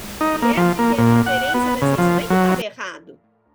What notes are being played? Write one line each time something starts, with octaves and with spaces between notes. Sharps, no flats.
D#4
A#3
F3
A#3
A#2
F#5
B3
C#3
F3
F#3